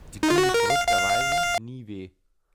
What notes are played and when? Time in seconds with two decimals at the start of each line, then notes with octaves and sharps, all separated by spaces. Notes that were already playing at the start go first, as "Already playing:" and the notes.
0.23 D#4
0.30 F4
0.38 F#4
0.54 A#4
0.70 F5
0.87 F5